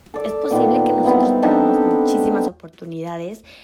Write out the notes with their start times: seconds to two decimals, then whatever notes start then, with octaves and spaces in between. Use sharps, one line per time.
0.14 A4 D5
0.51 A#2 D#3 B3
1.04 G3 B3 C4 E4
1.42 D4 D#4 G4 A4